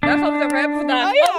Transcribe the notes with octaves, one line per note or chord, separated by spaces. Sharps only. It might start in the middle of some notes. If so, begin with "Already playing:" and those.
D4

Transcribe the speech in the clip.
Daar gaan we het over hebben vandaag. Oh ja.